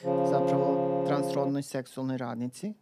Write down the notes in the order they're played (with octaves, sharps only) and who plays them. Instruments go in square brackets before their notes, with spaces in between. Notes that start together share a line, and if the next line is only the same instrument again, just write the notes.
[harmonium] C#3 F3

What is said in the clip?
zapravo transrodnoj seksualnoj radnici.